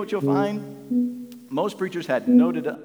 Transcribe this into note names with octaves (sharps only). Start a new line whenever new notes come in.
C#3
B3
B3